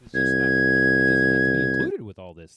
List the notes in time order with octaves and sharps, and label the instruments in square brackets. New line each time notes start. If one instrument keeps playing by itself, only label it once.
[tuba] C2 [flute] G#6